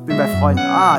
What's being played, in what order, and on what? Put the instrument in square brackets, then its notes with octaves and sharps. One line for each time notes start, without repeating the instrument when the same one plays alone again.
[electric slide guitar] G#3 [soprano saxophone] E5
[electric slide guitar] F#2
[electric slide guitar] C#4 [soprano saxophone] F#5